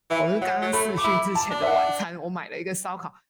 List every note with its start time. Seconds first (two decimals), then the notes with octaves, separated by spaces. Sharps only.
0.10 E3 E5
0.41 F#3 F#5
0.62 F#3
0.73 A3 B5
0.97 D6
1.04 E4 B5
1.35 A5
1.51 D4
1.62 E5
1.67 F#5